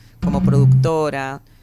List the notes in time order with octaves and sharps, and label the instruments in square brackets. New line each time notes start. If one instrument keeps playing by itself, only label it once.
[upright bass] F3
F#3
C3